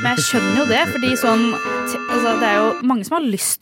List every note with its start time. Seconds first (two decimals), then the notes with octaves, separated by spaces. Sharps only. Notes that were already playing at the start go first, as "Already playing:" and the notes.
Already playing: F6 A6 C7 E7
0.34 B3 D4 F6 A6 C7 E7
1.22 A3 C4 D6 A6 E7
1.65 G#3 B3
2.09 B3 D4 D6 A6 E7
2.30 D4 F4
2.52 D4 F4